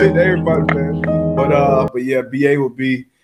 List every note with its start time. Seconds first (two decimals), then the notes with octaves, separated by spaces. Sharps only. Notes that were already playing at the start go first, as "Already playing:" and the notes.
Already playing: E2 D#3 G#3 C#5
0.48 E2 D#3 G#3
1.07 E2 D#3 G#3 D#5
1.37 G#4
1.52 C5
1.67 D#3 G#3 A4